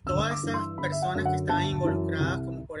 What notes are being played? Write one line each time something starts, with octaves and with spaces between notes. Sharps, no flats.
G1 E6
D6
G2 E3
C6
G1 B5
E5
F#5
F#2 D3
F#5
G1 A5
F#2 E3
C2